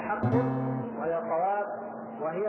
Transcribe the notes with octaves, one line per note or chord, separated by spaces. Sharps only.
B2
C3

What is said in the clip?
حق وهي صواب وهي